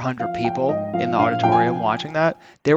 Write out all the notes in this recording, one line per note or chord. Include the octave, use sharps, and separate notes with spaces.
F3 F5
F3 G5
G#2 D#5
F3 F5
A#1 F5
F3 G5
G#5